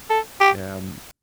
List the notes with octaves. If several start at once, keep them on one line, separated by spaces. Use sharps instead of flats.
A4
G4